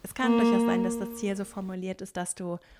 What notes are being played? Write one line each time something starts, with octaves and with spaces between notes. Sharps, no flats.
A#3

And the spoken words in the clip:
Es kann durchaus sein, dass das Ziel so formuliert ist, dass du